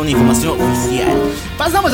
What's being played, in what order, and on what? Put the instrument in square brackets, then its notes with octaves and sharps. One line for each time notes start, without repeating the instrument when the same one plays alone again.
[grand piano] B2 A#3 F4 [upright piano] F#4
[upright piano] F#4
[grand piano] B2 F#3 B3 [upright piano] F4
[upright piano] F#4
F#4
[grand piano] D3 G#3 D4 [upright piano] F4